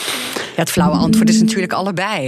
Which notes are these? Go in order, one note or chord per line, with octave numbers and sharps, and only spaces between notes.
F3
G3
C#4
A#3
A3